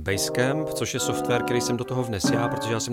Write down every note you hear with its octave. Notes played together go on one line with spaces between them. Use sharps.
C3 D#3
D2 B3 F6
C3 G4
C#3 D4 C#5 G5 G6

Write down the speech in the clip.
Basecamp, což je software, který jsem do toho vnes já, protože já jsem